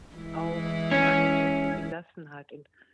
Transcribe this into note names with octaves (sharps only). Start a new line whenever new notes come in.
E3 G#3 E4
C#4